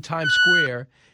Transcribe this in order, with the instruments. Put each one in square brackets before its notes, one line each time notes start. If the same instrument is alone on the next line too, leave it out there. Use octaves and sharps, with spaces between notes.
[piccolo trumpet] F#6